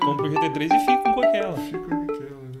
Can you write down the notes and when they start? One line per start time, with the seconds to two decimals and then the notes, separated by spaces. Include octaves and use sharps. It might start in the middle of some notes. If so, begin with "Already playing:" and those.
0.02 D4 B5
0.19 G4
0.36 G4 A5
0.53 D4
0.71 D4 G5
0.88 G4 G5
1.05 G4 G5
1.22 D4 E5
1.40 A4
1.57 D4
1.74 F#4
1.92 D4
2.09 A4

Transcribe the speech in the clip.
compram o GT3 e ficam com aquela. Fica com aquela, né?